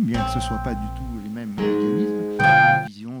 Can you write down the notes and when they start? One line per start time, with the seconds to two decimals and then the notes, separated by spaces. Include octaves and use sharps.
0.14 A#1 C4
1.58 G#2 F#3 G#3
2.40 B2 D3 F3 F#3 G5